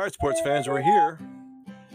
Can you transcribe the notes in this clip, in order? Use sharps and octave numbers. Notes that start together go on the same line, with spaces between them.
F5
E4 E5
F5
A4 C#5 F#5
G#5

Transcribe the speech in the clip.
right, sports fans, we're here